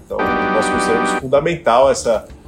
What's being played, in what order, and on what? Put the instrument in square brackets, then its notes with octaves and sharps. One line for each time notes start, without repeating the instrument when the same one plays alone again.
[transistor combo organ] F#3 G3 B3 D4 D#4 G4